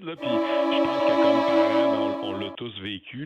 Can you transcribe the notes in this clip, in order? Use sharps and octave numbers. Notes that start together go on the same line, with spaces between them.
C#4 E4 D5